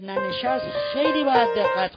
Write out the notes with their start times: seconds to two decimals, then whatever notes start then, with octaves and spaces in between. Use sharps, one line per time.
0.16 C5
0.46 D#5
0.75 D5
1.05 C5
1.35 A#4
1.64 C5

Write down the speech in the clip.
ننشست خیلی باید دقت